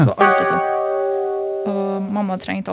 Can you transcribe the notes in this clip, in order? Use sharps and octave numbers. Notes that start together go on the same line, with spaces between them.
G4 C#5 D#5 F#5